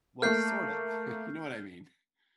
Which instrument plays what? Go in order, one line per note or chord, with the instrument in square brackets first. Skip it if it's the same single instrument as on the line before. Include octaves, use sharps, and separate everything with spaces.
[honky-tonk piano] A3 A#3 [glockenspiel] F6 G6 C7